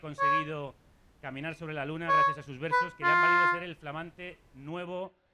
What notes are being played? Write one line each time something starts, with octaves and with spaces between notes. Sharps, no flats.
C#5
C#5
B4
F4